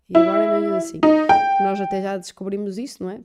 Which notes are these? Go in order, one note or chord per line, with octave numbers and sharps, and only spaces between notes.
E4
D#4
G5